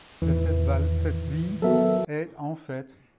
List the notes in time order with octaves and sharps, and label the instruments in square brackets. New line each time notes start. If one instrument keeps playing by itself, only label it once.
[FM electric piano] E2 [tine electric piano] A2 D#3 E3
[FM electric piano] F#3 B3 F#4 [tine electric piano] A4 A#4 E5